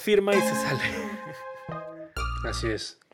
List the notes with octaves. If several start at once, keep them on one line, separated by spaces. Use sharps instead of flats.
G#3 A3 C#4 C5 G#5
E3 D#5
A#1 D6 D#6 F6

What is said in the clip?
firma y se sale. Así es.